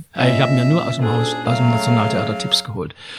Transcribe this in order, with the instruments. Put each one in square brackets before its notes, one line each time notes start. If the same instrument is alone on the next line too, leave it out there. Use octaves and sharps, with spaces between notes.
[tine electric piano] A#2 C#4 [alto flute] D#5 [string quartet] E5
[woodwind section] D2 D4 [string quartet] G#4 [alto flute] A4
[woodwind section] C#3 F#3 [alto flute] A3 [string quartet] F5